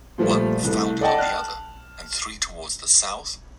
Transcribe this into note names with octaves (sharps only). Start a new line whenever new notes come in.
A#2 F3 G3 A3
C2 A3
A4 D5 D#5 F#5 G5 A5
A5 F6 F#6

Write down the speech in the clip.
one founded on the other, and three towards the south,